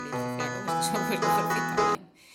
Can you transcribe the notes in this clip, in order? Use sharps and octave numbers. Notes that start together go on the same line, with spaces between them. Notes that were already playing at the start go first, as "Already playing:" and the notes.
Already playing: B3
B2
B3
E3
B3
E3 G#3 G#4
B3 F#4
E3 G#3 G#4